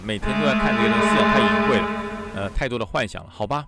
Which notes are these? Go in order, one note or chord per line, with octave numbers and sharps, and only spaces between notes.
G#3 A3